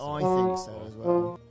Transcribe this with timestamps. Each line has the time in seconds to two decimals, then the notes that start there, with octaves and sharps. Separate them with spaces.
0.21 F#3
1.05 F3